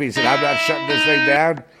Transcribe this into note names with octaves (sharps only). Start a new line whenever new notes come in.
D#4
E4
D#4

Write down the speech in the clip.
He said, "I'm not shutting this thing down,"